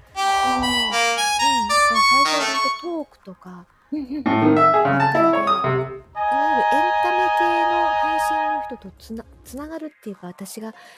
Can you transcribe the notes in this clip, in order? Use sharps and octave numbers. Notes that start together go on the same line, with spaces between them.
G4
B5
A#3
G#5
A#5
D5
C#6
D#3
A3
C#6
A2
D#3
E5
G#4
C#3
A5
E4
C#5
D#6
C3
D#5 G#5 A#5